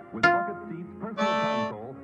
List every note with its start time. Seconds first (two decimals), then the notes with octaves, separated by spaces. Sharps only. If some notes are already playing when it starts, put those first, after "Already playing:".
0.23 F4
1.18 A3 D5